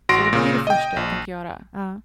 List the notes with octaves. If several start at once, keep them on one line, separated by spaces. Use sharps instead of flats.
A1 F#4 C6 A#6 D7
A#2 C#3
D#5 G5
A#1